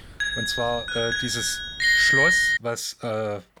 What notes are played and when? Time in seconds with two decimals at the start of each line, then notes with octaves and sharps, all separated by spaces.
0.20 G#6
0.88 F#6
1.12 G#6
1.80 A#6 C7 G7